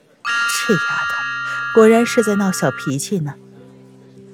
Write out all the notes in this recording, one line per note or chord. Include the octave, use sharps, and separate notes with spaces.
D6 D#6 F6 G#6 A#6 F7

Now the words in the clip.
这丫头果然是在闹小脾气呢。